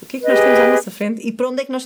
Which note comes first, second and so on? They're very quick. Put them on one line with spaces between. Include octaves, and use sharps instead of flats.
B4 D#5 G4 G#4